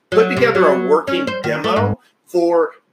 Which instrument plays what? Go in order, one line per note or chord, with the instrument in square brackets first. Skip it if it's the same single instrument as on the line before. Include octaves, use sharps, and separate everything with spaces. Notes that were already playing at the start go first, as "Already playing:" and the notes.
[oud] F#3
C3
F#3
C#4
C5
D#3
A3
G#2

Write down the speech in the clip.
put together a working demo for